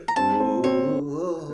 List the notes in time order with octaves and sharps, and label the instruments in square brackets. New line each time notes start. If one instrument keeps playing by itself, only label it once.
[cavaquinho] A#5
[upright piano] C4 [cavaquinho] A5
[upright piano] C4
[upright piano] C4 [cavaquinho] C#5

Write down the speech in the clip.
Oh, oh, oh.